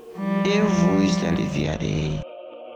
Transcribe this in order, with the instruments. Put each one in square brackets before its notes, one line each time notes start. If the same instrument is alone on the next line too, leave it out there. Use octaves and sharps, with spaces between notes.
[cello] F3 G3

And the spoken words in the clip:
Eu vos aliviarei.